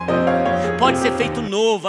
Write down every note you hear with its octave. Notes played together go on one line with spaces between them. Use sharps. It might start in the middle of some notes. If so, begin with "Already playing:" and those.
Already playing: F2 G#5 C6
C3 F3 C4 C5 D#5
C#5 F5
F2 C#5 F5
G#4
C3 F3 C4 G4
G4
D#2